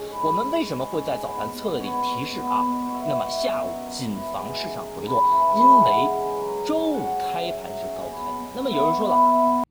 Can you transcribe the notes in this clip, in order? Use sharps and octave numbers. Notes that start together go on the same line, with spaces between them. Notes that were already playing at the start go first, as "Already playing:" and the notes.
Already playing: G#3 C#4 C#5
G#2 B4
G#2
G#3
C#4
B3
B2
B3 C#5
B2
B3
B2
C#5
B3 E5
B2
F#2
F#2
E3
G#3
F#2 G#5
G#5
F#2
B5
E3 G#5
E5
G#3 B5
G#5
C#3 F#5
C#3
F#3
C#4
C#3 F#5
C#5
C#3
E5
F#3
C#4
B3
B2
B3 E5
C#5
B2
B4
B3 E5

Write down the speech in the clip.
我们为什么会在早盘策略里提示啊？那么下午谨防市场回落，因为周五开盘是高开。那么有人说了，